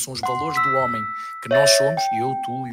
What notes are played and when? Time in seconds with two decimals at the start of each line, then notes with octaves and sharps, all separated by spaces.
0.23 F#5 C6
0.56 E6 B6
1.51 C#5 E5 A6
1.97 G5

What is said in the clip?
são os valores do homem que nós somos, eu, tu e